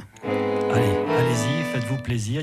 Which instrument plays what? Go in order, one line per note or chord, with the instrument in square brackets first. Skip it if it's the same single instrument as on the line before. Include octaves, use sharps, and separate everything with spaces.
[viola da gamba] G#2 C4 [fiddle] G#3 B3
[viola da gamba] G2
[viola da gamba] E3 [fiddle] A3 A#4
[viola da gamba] B3 [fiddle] D5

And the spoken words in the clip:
Allez, allez-y, faites-vous plaisir.